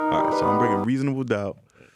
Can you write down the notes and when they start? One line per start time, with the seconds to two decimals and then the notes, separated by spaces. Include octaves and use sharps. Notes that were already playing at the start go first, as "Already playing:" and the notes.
Already playing: D#4 A#4
0.18 G3
0.31 B4
0.44 B3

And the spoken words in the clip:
All right, so I'm bringing reasonable doubt.